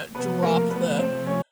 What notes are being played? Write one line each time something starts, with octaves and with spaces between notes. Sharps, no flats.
C3 F3 A3 B3 B4
A#3 A#4
B3 B4
C4 C5
C#4 C#5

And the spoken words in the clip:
of dropped the